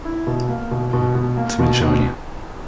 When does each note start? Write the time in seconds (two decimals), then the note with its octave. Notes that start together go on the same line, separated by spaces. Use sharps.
0.05 E4
0.27 B2
0.49 A#3
0.71 B2
0.93 B2
1.15 B2
1.37 A#3
1.59 B2
1.82 B2